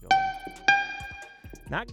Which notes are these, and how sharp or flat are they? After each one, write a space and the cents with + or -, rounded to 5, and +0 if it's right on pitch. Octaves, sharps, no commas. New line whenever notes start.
G5 -30
G5 +35